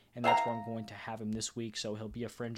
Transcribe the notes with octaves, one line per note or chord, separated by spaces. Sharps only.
E5 F5 G5 A#5